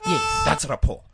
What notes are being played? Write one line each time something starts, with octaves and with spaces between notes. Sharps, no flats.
A4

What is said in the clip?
Yes. That's rapport.